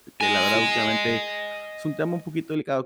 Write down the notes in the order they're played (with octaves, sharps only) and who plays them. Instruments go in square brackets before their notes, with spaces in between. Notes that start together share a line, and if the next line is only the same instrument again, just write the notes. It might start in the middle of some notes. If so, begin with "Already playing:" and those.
[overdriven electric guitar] D#5 G#5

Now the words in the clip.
que, la verdad últimamente es un tema un poquito delicado